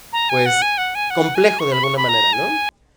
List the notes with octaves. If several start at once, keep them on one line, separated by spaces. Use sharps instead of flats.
A#5
G#5
F#5
G#5
F#5
G#5
F#5
G#5
C#6
B5
C#6
B5
A#5
G#5